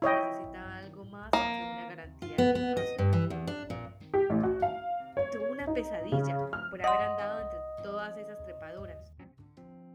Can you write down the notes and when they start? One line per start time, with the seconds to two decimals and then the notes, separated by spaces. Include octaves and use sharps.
0.02 E4 C#5 D#5 G5
1.33 A#3
2.22 F4
2.38 B3
2.55 B3
2.77 D#5
2.98 G2
3.13 E3
3.30 E2
3.47 D4
3.70 A#2
4.14 G4
4.30 A1
4.43 F#4
4.62 F5
5.17 C#5
5.67 D#4
6.12 C#3
6.53 F6
6.84 D#5 F#5 C6